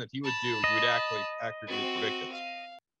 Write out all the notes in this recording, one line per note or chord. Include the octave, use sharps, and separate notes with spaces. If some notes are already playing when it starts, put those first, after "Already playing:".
A5 B5
D#5
C4 F#4
F5